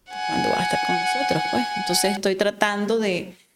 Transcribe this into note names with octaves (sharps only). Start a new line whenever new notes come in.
F#5 G#5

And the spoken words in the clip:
¿cuándo va a estar con nosotros? Pues, entonces estoy tratando de,